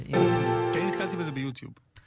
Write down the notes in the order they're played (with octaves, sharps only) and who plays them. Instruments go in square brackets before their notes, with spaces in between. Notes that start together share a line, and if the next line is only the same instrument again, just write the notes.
[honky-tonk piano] A#2 F3 G4 A4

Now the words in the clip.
עם עצמי. כי אני נתקלתי בזה ביוטיוב.